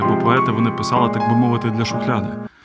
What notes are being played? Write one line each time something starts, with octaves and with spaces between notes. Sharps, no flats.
C3 F3 G#3 C6
C6
C#6
A#2 G#3 C6
G#5
A#2 G#3